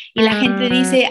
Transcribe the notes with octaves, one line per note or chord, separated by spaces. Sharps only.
A3
G#3
G3
F#3